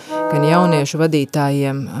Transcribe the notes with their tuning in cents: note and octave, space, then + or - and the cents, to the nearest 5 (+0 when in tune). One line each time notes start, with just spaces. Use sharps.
E3 +15 D#4 +0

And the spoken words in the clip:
gan jauniešu vadītājiem,